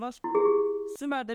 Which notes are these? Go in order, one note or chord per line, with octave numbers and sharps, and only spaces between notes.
E4
G#4
G4